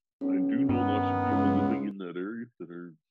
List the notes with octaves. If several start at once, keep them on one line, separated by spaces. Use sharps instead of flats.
B1 C#4
G2 D#3 B3
C#2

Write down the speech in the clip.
I do know lots of people living in that area that are